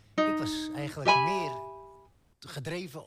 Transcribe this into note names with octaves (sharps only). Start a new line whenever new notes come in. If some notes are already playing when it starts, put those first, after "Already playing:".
D#4
G4 E5 G#5 B5